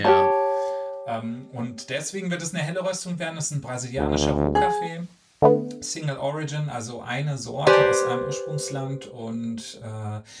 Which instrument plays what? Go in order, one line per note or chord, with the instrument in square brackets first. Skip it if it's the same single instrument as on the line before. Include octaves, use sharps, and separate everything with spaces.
[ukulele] G4 C#5 A5
[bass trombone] D2
[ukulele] G#4
[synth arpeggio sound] D3 A3 B3
[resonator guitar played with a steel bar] G4 B4 C5 D5 G#5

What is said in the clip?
Ja. Ähm, und deswegen wird es eine helle Röstung werden. Es ist ein brasilianischer Rohkaffee. Single Origin, also eine Sorte aus einem Ursprungsland und äh,